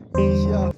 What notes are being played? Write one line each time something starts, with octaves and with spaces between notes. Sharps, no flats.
E2 D3 G3 C5